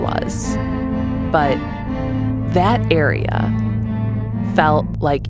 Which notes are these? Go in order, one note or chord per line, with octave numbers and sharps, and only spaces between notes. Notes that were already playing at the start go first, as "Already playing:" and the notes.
Already playing: G2 D#3 G3 A#3 D4
A2 F3 A3 C4
F2 D3 F3 A3 C4
D#2 D3 G3 A#3 D4
D#2 D3 G3 A3 C4
G2 D3 G3 A3
D#2 D#3 G3
D#2 D#3 G3 A3
D2 C3 G3 A3
A2 F3 G3 A#3